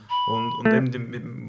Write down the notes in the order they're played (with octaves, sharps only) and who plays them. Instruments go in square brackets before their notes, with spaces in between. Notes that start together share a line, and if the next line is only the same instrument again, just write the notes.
[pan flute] B5
[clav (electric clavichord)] A3